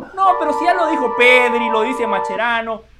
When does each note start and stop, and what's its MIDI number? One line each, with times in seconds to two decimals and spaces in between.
0.25 2.35 70
0.25 2.35 74
0.25 2.35 81
0.25 2.35 83